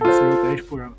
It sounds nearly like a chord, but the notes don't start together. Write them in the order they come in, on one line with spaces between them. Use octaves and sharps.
A4 F4 C5